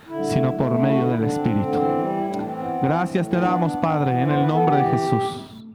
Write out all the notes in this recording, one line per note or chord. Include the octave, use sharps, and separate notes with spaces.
D3 E4
A3
A3
D3
E4
D3 F#4
E4
D3
D4
C4
D3
E3 C4
G3
A2 E4
D4
E3
C4
B3
E3
A2
E3
B3 D4
B3
B3
E3
B3 C5
B4
B3
A4
E3 G4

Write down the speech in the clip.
sino por medio del Espíritu. Gracias te damos, Padre, en el nombre de Jesús.